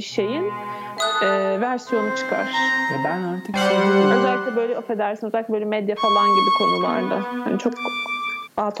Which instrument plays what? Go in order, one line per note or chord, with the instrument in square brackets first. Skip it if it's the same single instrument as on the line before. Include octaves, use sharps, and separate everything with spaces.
[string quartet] B2 G#3
[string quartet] A4 [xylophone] E5 D#6 F#6
[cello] C4 [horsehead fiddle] C5
[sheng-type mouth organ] A#5
[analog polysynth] G3 C5 F#5
[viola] C#6
B3
D6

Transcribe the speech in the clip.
şeyin e, versiyonu çıkar. Ya ben artık şeyde dedim. Özellikle böyle affedersin özellikle böyle medya falan gibi konularda. Hani çok out